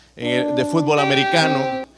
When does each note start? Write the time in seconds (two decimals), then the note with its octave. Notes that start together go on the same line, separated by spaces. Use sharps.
0.23 D4
0.97 G4
1.41 C4